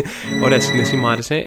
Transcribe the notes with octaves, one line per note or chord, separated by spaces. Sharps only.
A2 C#3 F#3 B6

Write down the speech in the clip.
Ωραία σύνδεση, μου άρεσε.